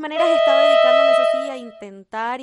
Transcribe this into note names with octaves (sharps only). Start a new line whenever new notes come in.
D#5 E5